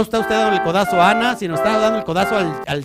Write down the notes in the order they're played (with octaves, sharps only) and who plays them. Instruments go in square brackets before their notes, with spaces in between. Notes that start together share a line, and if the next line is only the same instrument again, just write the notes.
[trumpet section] A3 E4 G4 G5
A3 D4 G4 F5
C4 E4 G4 E5
A3 C4 G4 F5